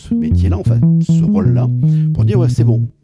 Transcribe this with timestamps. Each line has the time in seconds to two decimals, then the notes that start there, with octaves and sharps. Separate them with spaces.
0.11 A#3
0.31 F2
0.66 A#2
0.82 E3
1.09 E3
1.27 G#3
1.45 B2
1.83 D#3
2.19 A2
2.34 B2
2.58 A#2